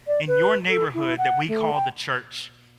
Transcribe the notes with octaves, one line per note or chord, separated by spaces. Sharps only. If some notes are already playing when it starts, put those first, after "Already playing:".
D5
B4
A4
E4
F#5
A3
G5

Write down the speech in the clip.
in your neighborhood that we call the church.